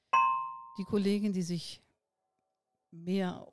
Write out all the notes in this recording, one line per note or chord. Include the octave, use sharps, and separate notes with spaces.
A#5 C6